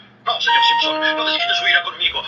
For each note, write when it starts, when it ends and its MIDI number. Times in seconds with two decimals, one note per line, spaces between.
0.49 0.81 82
0.83 1.36 63
1.39 1.85 77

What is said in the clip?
No, señor Simpson, no desquite su ira conmigo.